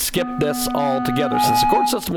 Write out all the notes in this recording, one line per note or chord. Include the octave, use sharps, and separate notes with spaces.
B3
G#5